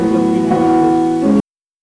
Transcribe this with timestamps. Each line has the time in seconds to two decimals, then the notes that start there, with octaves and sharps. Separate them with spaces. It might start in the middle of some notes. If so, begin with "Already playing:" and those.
Already playing: A2 F#3 B3 F#4
0.50 E3 B3 F#4
1.22 G#3 C#4